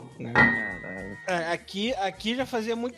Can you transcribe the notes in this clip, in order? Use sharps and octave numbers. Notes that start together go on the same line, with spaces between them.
A#6 B6